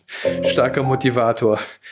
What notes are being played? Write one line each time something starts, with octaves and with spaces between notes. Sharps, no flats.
F2 C3 F3 C5
C#5
C5
C#5
G5